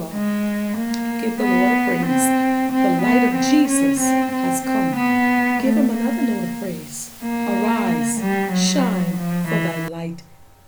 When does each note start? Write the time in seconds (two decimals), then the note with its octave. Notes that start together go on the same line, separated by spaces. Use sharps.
0.12 G#3
0.77 A#3
1.41 B3
2.06 C4
2.71 C4
3.02 B3
3.35 C4
3.67 C#4
4.00 C4
4.32 C4
4.64 C4
4.96 B3
5.61 A3
5.93 A#3
7.22 A#3
8.19 G3
8.51 F#3
9.16 F3
9.48 E3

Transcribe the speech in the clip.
are. Give the Lord a praise. The light of Jesus has come. Give him another note of praise. Arise, shine, for thy light